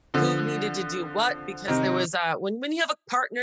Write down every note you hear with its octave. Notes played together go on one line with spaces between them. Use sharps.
D3 F3
C3 D#3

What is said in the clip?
who needed to do what because there was uh when when you have a partner